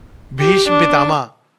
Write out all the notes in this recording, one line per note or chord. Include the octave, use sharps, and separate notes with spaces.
G4
D4